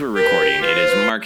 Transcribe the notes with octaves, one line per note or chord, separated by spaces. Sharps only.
G4 A#4
B4
A#4
F4 B4
C5
B4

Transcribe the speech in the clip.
we're recording, it is Mark